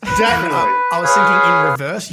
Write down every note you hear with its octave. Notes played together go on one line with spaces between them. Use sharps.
B4
G#4 B4 C#5 F5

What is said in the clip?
Definitely. I, I, was thinking in reverse.